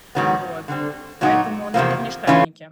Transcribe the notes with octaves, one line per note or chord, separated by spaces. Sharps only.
G#2 D#3 F#3 B3
D3 G3 C4
A#2 F#3 B3 D#4 F#4
E2 C3 F3 A#3
E3 A3 C#4 F4